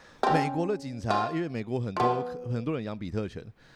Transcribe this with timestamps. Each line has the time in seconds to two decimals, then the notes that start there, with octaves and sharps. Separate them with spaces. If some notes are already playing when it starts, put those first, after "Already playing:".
0.23 C4 C#4
1.10 F4
1.97 F3 B3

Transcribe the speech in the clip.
美国的警察，因为美国很多很多人养比特犬，